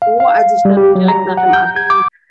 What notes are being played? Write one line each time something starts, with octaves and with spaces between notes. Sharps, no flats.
F5
F5
G3
G4
F#3
A#5
F#5
G6
G#6
D6